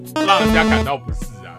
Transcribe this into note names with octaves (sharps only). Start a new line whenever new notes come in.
D#4
D5
A3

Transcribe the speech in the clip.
让人家感到不适啊。